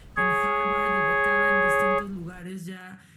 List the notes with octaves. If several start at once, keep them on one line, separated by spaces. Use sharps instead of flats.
G#4 C#5